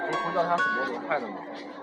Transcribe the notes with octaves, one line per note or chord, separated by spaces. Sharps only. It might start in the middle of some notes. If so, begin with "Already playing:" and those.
Already playing: G6
C#5
C#5 F#6